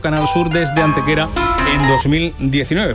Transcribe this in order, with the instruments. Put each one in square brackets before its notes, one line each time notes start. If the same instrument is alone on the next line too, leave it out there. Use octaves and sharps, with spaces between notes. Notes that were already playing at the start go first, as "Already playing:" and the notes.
[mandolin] B4 G5
F5 F#6
[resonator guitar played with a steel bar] G#2 [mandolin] C5 G#5 C#6
[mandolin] E4 [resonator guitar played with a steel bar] F4
[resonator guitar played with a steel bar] C#3 C4
[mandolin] G#4 A#5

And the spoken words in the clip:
Canal Sur desde Antequera en 2019.